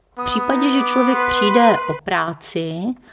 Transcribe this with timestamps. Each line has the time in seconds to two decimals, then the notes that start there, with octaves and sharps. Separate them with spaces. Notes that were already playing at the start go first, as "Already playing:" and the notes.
0.18 B3 D#6
0.48 D#4
0.79 D6
1.14 B4 C6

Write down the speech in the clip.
V případě, že člověk přijde o práci,